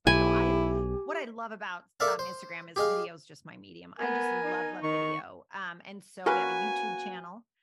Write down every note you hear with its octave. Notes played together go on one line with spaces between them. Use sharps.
B1 E4 G4 G#5
A4 A#4 D5 E5 F5 A5
C5
G4 G#4 D#5 F5
B3 A#4 G#5
D#4
D#3 C#6
A#3 C#4 F#4 B4 G#5